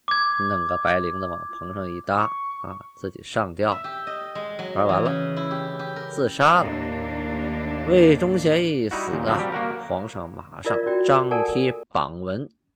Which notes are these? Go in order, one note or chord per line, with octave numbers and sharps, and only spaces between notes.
D6 G#6
C#6
E5
G4
D#5
G#3
F#3
E3
C#3
E4
G4
G4
A#4
D#2 A2 A#3 D4
G3 D#4 E4 F#4
D#2 A#2
C#3 F3 F#3 C4
G3 G4
A#3 F#4 A#4
E4 F4 A#4 D5 E5
C#4 F#4 D5 G5
A4 A#4 D5 F#5 G#5 A5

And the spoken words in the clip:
弄个白绫子往棚上一搭啊，自己上吊，玩完了，自杀了。魏忠贤一死啊，皇上马上张贴榜文，